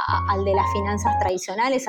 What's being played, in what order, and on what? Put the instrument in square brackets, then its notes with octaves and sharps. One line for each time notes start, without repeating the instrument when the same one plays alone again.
[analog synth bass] G2
[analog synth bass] F2 [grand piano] C#6
[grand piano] A#5
C6
G#5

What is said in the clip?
al de las finanzas tradicionales.